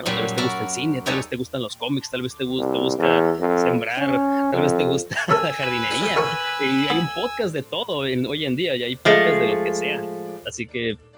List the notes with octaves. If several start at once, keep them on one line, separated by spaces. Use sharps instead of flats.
F#2 A#2 F#3 G3
F#4 A#4 E5 A5 B5
G3 G#3 D#4 A4 C#5
C2
E2
F2
C#4
F2
C#4 A4 A#4 G#5 E6
B4
D3 A#4 C#6
B3
F3 G#3 A3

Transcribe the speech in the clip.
¿no? Tal vez te gusta el cine, tal vez te gustan los cómics, tal vez te, te busca sembrar, tal vez te gusta la jardinería. y hay un podcast de todo en- hoy en día, y hay podcast de lo que sea. Así que